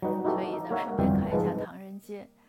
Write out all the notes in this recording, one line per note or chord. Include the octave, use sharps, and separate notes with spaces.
F#3 G3 D#4 B4
D#4 E4 F#4 G4 A4
D#4
A#3 A#4 C#5 E5 F#5
G1 F2 E3 G3 G5
G#2 F3 G#3 B4 A5